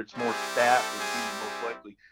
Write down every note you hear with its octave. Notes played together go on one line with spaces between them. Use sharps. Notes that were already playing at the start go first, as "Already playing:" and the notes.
G3 C4 E4 G4 G#4
A4
G#4
G#4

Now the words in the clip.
it's more staff would be most likely